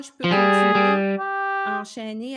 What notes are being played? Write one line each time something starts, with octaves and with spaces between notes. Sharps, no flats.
F3
G3 G#4
G3
G4